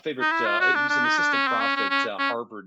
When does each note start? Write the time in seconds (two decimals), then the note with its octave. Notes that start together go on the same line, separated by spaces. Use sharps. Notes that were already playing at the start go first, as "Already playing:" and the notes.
0.21 D#4
0.32 E4
0.46 F4
0.61 F#4
0.75 D4
0.90 D4
1.04 D#4
1.18 D4
1.33 C#4
1.48 C4
1.61 C#4
1.76 C#4
1.90 C#4
2.19 C#4